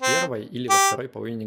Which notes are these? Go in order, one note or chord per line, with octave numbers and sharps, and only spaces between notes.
C4
G4